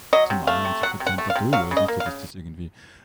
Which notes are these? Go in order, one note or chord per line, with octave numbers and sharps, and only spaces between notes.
F#3 D#5
C3
A3 F5
C3
F#3 F#5
C3
F#5
A3
F5
C3
F#3 F5
C#3
D#5
A#3
F5
C#3